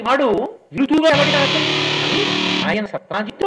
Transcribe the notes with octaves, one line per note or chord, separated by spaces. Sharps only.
D3 F#3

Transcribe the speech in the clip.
వాడు విరుతుగా ఎవడి ఆశయం ఉంది కానీ ఆయన సత్రాజిత్తు